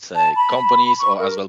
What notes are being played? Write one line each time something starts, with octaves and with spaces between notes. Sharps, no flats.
A5
B5
C#6
A#4